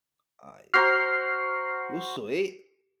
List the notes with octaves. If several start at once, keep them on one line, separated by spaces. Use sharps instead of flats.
F#4 C5 A#5 F6 C7